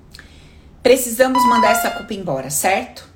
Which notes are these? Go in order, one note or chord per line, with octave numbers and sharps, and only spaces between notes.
B5
B5
B5
F5